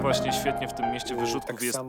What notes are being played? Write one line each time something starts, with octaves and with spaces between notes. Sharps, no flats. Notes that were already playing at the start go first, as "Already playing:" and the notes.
Already playing: C#2 C3 F3 G#3
D#5
G5
F5
G5
G#5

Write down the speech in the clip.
właśnie świetnie w tym mieście y, wyrzutków tak jest samo...